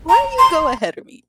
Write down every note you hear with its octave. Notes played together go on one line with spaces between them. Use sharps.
A#5
C6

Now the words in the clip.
Why don't you go ahead of me?